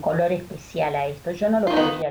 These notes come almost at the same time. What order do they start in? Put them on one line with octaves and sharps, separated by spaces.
F4 D#3 D#4 B3